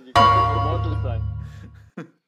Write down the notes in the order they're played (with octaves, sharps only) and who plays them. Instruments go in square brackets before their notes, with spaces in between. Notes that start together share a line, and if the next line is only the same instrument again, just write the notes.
[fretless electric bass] D2 G#2 C#4 [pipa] A#4 C#5 B5 [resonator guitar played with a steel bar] F5 [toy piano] C#6